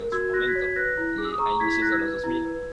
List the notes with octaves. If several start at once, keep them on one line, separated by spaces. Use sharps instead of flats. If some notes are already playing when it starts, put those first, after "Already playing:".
Already playing: A#4
F#4 E6 G#6
F#4 F#6 A#6
G#6 B6
C#5
G#6 B6
B4 F#6 A#6
E4
G#4
E6
D#6
G#4 A#5 C#6
E4 G#6 B6
G#6 B6
E4 F#6 A#6
E6 G#6
B4
E4
B4